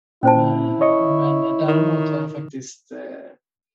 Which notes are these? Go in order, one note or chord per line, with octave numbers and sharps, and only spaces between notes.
A#2 C#4 E4 C5 A5
C#5 D#5 C#6
D#3